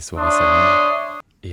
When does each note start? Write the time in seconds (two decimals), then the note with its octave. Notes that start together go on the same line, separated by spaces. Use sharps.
0.19 D4 C#5 E5 C6 D6 D#6